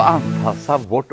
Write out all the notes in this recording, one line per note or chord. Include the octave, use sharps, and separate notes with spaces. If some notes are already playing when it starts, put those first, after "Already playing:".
Already playing: A2 E3 A3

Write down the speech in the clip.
anpassa vårt